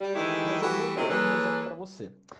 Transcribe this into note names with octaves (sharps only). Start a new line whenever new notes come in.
G3
D#3 E3 G#3 A3 E4 G4
E3 G3 A3 B3 F#4
D2 C3 D#3 F#3 A3 E4
E3 A#3 G#4 A4 B4 C#5